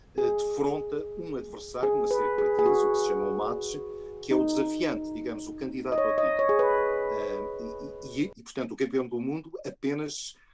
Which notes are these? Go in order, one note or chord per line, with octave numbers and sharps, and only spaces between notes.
G#4
G#4
B4
G#4
G#4
F#4
D#4
D#5
C#5
D#5
C#5
G#4
B4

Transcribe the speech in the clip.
defronta um adversário numa série de partidas, o que se chama o match, que é o desafiante, digamos, o candidato ao título. Uh, e, e, e, portanto, o campeão do mundo apenas,